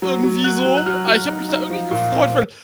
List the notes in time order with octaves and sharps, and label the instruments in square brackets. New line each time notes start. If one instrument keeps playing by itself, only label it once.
[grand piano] F#3
F#3
F#3 F#6
F#3
F#6
F#3 F6
F#3
D#4
D#4
F3
A#2
C4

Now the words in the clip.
irgendwie so. Ich habe mich da irgendwie gefreut, weil